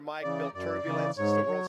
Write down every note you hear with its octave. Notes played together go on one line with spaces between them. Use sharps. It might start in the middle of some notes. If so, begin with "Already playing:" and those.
C#3 E3 D5
F#2 D5
C#3 E3
G#2 C#5
F#3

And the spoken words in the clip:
Mike built Turbulence. It's the world's